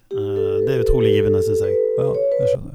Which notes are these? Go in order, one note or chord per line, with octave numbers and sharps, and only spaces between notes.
G4
A4
B4
A4
G4
A4
B4
C#5
B4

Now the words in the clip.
uh, det er utrolig givende, syns jeg. Ja, det skjønner